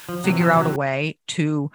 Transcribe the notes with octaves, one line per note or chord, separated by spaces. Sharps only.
F3
C3 E3 F#3
F3
C3 E3 F#3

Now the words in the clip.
figure out a way to